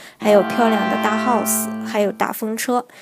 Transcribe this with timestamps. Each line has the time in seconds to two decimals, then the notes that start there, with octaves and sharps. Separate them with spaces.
0.22 A2 A3 F4 G4 F#5